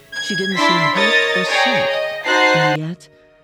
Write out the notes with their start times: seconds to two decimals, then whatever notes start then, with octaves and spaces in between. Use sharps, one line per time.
0.15 G#6
0.55 D4 E4 D5 C6 E6 B6
0.94 A#4 C#5 D#5 D#6 A6
1.48 G#4 C#5 D5 G5 A#5
1.87 D#5
2.25 D#4 F#4 C5 A5 F#6 C7